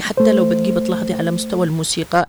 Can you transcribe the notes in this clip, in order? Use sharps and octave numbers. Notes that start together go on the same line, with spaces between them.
A3 C5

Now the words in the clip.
حتى لو بتجيب تلاحظي على مستوى الموسيقى